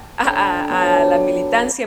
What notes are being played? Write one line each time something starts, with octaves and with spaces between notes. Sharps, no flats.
D3 G5
F#3 B3 D4
D3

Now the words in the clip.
a, la militancia.